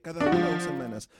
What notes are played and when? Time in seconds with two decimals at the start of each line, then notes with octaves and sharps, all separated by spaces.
0.20 D4
0.26 F#4
0.32 F3